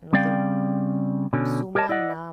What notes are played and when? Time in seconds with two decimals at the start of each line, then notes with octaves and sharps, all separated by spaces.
0.13 C#3 G3 C4 D5 F5 G5
1.33 B2 D3 C#4
1.75 G4 A#4 C#5 D#5 A5
1.89 E4 D5 D#5 F#5